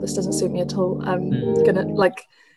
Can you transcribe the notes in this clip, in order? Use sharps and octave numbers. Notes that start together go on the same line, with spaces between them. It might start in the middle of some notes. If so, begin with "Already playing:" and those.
Already playing: D2 D3 G3 A#3
D#4 G4
F2 D#3 G#3 G4 A#4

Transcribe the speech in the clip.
This doesn't suit me at all. I'm mm. gonna like,